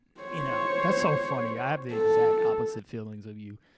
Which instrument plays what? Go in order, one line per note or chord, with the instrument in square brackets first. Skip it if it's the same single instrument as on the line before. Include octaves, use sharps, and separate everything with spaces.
[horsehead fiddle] C5 C#5
A4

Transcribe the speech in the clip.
you know That's so funny. I have the exact opposite feelings of you.